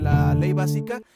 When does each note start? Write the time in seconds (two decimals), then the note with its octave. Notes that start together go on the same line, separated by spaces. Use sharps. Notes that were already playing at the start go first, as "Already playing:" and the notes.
Already playing: F1
0.11 D3 A3